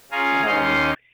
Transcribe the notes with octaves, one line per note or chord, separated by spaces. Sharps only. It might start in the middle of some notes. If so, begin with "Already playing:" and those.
C#4 F4 G#4 F5 G#5 A#5
D#2 C#4 D#4 D#5 F5 C6